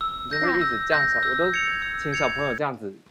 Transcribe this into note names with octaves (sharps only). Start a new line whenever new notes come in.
E6
G6 A#6
E6
G6 A#6
E6
G#6 C#7 F7
E6
G#6 C#7 F7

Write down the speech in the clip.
你就是一直这样小，我都请小朋友这样子